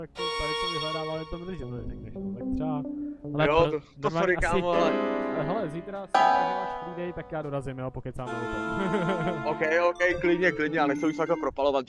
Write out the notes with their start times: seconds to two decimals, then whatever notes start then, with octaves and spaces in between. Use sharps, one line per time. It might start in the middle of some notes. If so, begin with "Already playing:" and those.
0.16 A#4 C#6
1.62 B2
1.78 G#1
2.15 G3
2.41 C4
2.85 D4
3.24 D3
4.72 G3 G#3 C4 D4 E4 D5
6.14 B3 C#4 C#5 E5 G5
8.27 A3 E4 F4
9.95 D6
10.11 C5
10.24 D#4
10.42 A4
10.66 E3
10.78 D4
10.95 C7
11.26 D#4